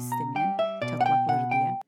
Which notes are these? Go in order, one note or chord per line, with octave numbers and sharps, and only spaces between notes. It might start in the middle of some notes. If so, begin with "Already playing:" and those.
Already playing: B2
A#5
G3 G5
E5
B2 D5
F#5
G5
B2 F#5
G5